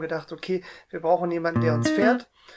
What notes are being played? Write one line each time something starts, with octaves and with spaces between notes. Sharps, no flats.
A#2
D#4
B3